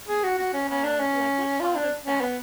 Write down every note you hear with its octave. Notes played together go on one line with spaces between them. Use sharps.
G#4
F#4
F#4
C#4
C#4
D4
C#4
F4
D4
C#4
B3